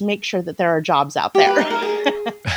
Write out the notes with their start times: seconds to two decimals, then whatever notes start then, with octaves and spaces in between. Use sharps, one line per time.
1.35 G4
1.47 B4
1.59 D#4
1.70 A#4
1.82 G#4